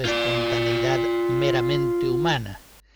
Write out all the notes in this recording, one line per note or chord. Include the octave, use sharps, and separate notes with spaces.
F4 D5